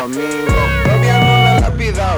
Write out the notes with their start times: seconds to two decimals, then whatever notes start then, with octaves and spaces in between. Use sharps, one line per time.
0.16 A#4
0.46 C#5
1.07 F#5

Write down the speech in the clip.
amigo. Lo vi en una lápida,